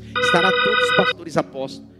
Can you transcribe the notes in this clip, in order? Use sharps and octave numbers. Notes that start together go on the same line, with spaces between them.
B4 D#6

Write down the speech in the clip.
Estará todos os pastores apóstolos.